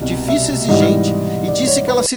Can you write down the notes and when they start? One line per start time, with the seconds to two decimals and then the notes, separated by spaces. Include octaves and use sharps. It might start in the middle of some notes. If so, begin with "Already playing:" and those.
Already playing: C2 B2
0.28 E5
0.69 G#2 E3 G3 D#5
1.48 D5
1.67 C#5
1.88 B4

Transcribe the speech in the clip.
difícil e exigente e disse que ela se